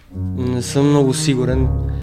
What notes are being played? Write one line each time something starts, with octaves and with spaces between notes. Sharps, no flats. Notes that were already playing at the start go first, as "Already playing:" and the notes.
F#2
D#3
G#1 C#2